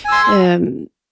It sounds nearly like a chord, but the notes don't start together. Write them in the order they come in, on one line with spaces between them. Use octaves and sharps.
G#5 E6 C6